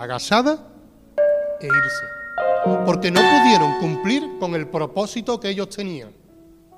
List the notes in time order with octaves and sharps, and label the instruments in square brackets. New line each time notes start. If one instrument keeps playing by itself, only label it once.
[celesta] D5
F6 A#6
[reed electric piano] C5 D#5 F5
F#3 A#4 D#5
[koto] F#4 A5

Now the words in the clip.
agachada e irse. Porque no pudieron cumplir con el propósito que ellos tenían.